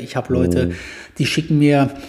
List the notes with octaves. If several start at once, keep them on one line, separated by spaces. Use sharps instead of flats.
F2